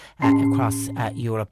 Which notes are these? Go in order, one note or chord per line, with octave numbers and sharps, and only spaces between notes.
A2 C#4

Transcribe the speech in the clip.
uh, across uh, Europe.